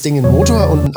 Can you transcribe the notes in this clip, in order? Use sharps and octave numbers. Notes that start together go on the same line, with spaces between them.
E2 C#3 F#3 C#5
C#5
D5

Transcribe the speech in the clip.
Ding einen Motor und einen